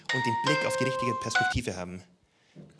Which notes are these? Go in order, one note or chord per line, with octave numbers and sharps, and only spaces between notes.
A#5
C5
F#5